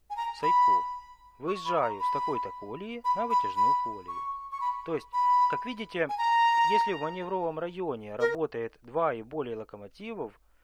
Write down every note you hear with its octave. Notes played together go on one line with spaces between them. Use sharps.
G#5
A#5
B5
C#6
B5
A#5
B5
B5
B5
B5
C#6
C#6
B5
B5
G#5
A#5
A#4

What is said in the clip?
Сайко. Выезжаю с такой-то колії на вытяжную колію. То есть, как видите, если в маневровом районе работает два и более локомотивов,